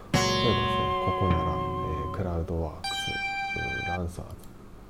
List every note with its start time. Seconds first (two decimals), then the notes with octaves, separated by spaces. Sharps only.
0.14 C#2 A#2 F#3 G#3 C6
1.30 F2 B2 D#3
2.84 G5